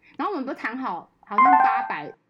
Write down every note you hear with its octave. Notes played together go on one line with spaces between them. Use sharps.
C6
F#5
A5
G5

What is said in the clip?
然后我们不谈好，好像八百